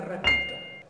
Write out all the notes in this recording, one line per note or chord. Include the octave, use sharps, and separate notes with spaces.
C7 F7